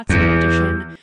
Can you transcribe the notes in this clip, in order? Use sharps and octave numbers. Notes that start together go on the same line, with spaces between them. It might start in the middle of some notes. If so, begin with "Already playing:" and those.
E2